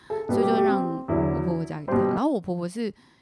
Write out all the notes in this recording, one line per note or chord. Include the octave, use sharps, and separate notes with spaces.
A4
B2 G3 B4
G4
G4
C4
E2 D3 F#3 E4
B2 G3 C5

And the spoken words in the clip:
所以就让我婆婆嫁给他。然后我婆婆是，